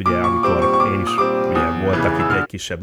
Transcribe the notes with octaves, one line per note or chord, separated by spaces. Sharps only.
A#2 D6
C#6
G3 C4 D6
C#6
C#6
A#2 D6
D#6
G3 C4 D6
E2 D#6
C#3 E3
E6
D3 F6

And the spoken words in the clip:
ugye, amikor én is ugye voltak itt egy kisebb